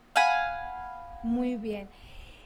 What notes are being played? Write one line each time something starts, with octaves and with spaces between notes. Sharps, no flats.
F5 F#5 G#5 B5